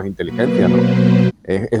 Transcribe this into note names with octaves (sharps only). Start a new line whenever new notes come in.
B2 F#3 A#3 B4
C5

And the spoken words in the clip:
es inteligencia, ¿no? Es,